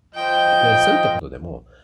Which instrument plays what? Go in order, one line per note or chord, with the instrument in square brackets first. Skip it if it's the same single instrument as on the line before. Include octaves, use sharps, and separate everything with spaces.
[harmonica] F3 D#5 [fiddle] G5